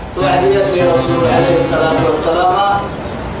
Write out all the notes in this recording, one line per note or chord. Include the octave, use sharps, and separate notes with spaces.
C#3 C#4
C3 C4
C3 C4
C3 C4
A#2 A#3
C4
C#3 C#4
C#4
C3 C4